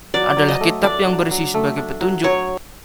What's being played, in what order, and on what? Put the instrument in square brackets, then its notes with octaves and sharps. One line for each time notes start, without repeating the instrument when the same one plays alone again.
[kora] F#3 [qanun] D5
[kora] F#3
[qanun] D#5
[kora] A3
[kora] D4 [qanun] D5
[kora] F#3
F#3
A3
D4
F#3
[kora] F#3 [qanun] C#5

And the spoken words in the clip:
adalah kitab yang berisi sebagai petunjuk